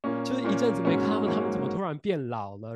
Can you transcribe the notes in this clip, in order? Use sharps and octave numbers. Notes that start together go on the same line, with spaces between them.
A#2 A#3 C#4
A#2 A#3 C#4
G#2 F#3 A#3 C#4
G#2 F#3 A#3 C#4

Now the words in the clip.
就是一阵子没看他们，他们怎么突然变老了？